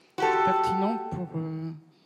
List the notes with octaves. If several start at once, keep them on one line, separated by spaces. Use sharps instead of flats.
F#4 G4 A4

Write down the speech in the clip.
pertinente pour,